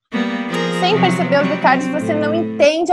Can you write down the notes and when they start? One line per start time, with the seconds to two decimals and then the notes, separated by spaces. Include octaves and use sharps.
0.12 G3 A#3 B3
0.48 F3 G#4 A#4
0.90 C3 F3 F#3
1.36 F#3 G3
1.66 C4
1.97 A2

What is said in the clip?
sem perceber os detalhes, você não entende